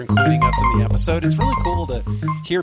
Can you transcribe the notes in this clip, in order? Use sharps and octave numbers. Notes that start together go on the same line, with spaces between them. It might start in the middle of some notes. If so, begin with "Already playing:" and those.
G#2
F5
D#3
G#1 C6
G#1 A#5
C6
G#2
G1
F2
D#3
G1 A#5
G1 C6
A#5
F2
G#1
G#2
D#3
C6